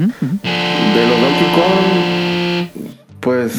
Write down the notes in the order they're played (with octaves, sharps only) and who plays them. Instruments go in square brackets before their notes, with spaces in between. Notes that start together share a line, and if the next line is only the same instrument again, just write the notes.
[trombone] D3 [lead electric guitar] F3 G#4